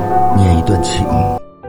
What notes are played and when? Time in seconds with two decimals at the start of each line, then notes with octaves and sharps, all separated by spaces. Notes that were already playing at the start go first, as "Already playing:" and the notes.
Already playing: G#2 F3 B3 F#4
0.10 F#4
0.30 B3
0.50 G#2
0.69 F3
0.89 F#4
1.09 B3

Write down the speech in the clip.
念一段情，